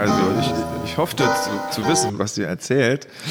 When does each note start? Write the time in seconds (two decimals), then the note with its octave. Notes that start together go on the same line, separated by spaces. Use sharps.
0.06 G#3 A3 C4 A4 D#5
0.34 E2 C#3
1.18 C4 D4 D#4 A#4 B4
1.82 F#2 A#4 G5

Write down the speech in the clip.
Also ich, ich hoffte zu, zu wissen, was sie erzählt,